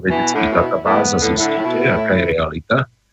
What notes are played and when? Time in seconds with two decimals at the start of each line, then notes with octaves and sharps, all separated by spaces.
0.09 B2 E3
0.34 A2 D3 E4
0.52 B2
0.86 A2 B3
1.21 A2 D3
1.38 A2 D3 E4
1.58 A2
1.64 B2
1.90 A2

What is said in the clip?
vedeckých databáz a zistíte, aká je realita,